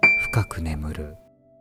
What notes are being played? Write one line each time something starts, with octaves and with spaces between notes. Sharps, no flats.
D7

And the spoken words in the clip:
深く眠る。